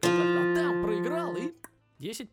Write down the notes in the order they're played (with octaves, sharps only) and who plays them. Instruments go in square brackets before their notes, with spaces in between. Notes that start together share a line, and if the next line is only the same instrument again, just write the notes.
[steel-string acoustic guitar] F3 F4